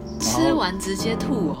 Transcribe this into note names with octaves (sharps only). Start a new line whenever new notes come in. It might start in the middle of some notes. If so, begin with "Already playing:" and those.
Already playing: D2 D3 G3 C4 F4
D#4
D#4
F1 F2 D3 G#3 D#4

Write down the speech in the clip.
吃完直接吐哦。